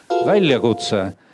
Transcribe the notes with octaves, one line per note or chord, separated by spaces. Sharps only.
F4 F#4 G#4 A4 B4 F5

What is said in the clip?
väljakutse